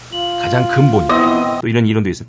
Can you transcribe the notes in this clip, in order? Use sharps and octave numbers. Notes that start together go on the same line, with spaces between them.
F4 F#7
E3 F3 B3 C4 E4 D#5 C6 E6